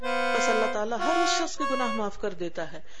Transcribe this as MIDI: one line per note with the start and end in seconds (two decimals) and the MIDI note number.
0.02 0.72 59
0.02 0.72 72
0.02 0.72 77
0.99 1.41 65
0.99 1.41 66
1.59 1.96 73